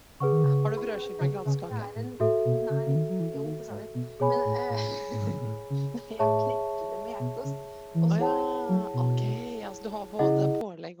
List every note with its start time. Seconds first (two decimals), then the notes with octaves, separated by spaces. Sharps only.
0.20 C#3 G#4 B4 F#5 C#6
0.32 D#3
0.44 C#3
1.20 C#3
1.46 C#3
1.70 A2
1.95 A2
2.20 A2 F#4 A4 E5
2.45 B2
2.70 C#3
2.87 C#3
2.95 D#3
3.09 F#3
3.20 E3
3.34 C#3
3.45 D#3
3.70 G#2
3.94 B2
4.20 B2 G#4 C#5 G#5 B5
4.45 A2
4.70 A2
5.13 A2
5.19 G#2
5.41 B2
5.45 A2
5.70 C#3
6.19 A2 G#4 C#5 E5 A5 C#6
7.19 B2
7.44 C#3
7.94 E3
8.19 E4 G#4 C#5 F#5 A5
8.69 F#3
8.94 B2
10.19 C#3 E4 G#4 D#5 F#5